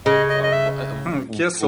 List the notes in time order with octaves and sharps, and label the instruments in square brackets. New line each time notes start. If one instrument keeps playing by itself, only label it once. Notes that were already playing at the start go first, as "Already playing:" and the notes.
[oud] C#3 [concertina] D#5
[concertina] D#5
D#5
E5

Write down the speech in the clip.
А, в- э, в- Хм, в-